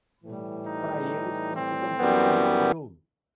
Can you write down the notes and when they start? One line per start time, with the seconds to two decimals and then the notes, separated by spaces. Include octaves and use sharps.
0.23 A2 E3 G3
0.67 D#4
1.55 C4
1.99 F#2 E3 G3 B3